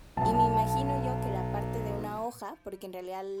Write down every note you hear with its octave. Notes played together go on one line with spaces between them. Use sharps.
B1 A5